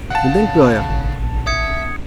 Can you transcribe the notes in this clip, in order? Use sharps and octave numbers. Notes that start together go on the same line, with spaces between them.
C#3 F5 F#5 A5
G#1
E5 D#6 G#6 C#7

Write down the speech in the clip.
dat denk ik wel, ja.